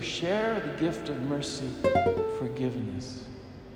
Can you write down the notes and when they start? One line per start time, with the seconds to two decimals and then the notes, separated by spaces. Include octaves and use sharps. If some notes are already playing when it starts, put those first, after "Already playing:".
1.84 C5
1.95 F5
2.06 A#4
2.17 A4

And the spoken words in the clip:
share the gift of mercy, forgiveness.